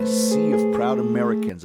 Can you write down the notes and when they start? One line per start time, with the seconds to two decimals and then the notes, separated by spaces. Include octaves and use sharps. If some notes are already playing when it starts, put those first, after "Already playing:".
Already playing: A3 B4 C5
0.31 G#4
0.53 G#4
0.74 A3 G#4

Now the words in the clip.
a sea of proud Americans